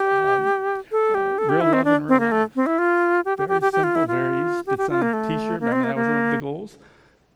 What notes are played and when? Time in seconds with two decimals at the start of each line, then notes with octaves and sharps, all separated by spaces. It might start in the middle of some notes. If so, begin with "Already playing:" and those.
Already playing: G4
0.92 A4
1.15 G4
1.38 A4
1.49 G4
1.61 E4
1.73 C4
1.85 D4
2.09 C4
2.20 A#3
2.32 A3
2.56 C4
2.66 E4
2.79 F4
3.25 G4
3.38 G4
3.48 G4
3.61 G4
3.72 G4
3.84 F4
3.95 E4
4.08 F4
4.67 G4
4.78 G4
4.90 F4
5.02 A#3
5.13 A3
5.60 A#3
5.72 C4
5.84 A#3
5.95 A#3